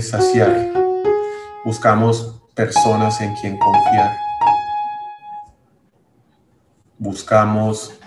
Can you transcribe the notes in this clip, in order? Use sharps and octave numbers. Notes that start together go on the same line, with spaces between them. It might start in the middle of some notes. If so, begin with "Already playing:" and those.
F#4
F4
F#4
G#4
G#5
A#5
G#5
F#5
G#5
A#5
G#5